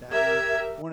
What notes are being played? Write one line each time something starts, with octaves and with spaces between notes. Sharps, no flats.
G4 A#4 E5 G#6